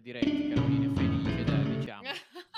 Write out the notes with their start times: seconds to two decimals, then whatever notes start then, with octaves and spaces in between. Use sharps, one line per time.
0.22 C#4 D4
0.56 D2 A#2 C#3 C#4
0.96 F2 A2 D#3 C#4
1.25 A#1 G#2 C#3 E3
1.47 G#1 C#3 F3 G3
1.63 C3 A3